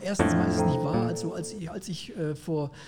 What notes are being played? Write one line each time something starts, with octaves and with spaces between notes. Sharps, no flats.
F2 A2 D4
A4 C5 G5 A#5
A#2 A4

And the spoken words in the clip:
Erstens mal ist es nicht wahr. Also als ich, als ich äh, vor